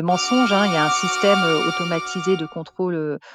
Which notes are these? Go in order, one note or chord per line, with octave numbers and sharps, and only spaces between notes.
F#4 F#5 D6 F6